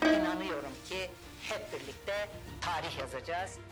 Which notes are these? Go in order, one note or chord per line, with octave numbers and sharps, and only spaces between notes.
D#4 E4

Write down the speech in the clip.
İnanıyorum ki hep birlikte tarih yazacağız.